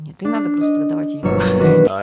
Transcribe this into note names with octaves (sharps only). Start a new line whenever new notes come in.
D4
D#5
G1 B2 F#3 A#3 C#5 E5
D#3 E3 D4 F#4 B4